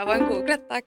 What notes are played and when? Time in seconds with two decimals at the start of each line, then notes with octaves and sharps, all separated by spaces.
0.06 G#4
0.13 C4
0.20 D4
0.27 C4